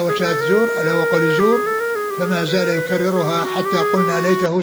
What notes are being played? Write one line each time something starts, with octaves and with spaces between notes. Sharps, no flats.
G#4
G#4
A4
A#4
G4
G#4
A4
A#4
G#4
G4
G#4
B4
A#4
B4
B4
G#4
G4
F#4
G4
G#4
G4
F#4
F#4